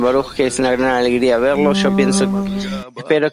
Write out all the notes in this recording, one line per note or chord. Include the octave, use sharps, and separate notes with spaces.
G3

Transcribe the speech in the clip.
Baruch, que es una gran alegría verlos. Yo pienso, espero